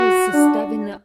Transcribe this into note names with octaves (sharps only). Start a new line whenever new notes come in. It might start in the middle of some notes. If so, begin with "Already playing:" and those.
Already playing: F#4
D4